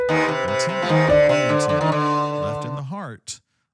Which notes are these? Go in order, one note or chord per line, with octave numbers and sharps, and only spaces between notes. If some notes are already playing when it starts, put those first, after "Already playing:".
Already playing: B4
D#2 D#3
C3
C3
C3
F3
D#2 D#3
D3 D5
C3
D3
D3
D#3
D3